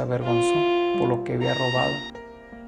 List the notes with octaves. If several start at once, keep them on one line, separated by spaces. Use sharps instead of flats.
F4
A#5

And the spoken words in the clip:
avergonzó por lo que había robado,